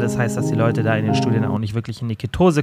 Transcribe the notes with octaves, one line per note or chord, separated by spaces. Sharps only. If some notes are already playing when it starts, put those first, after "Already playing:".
Already playing: C3 G#3
C3 D#3 G#3
C3 G#3 F5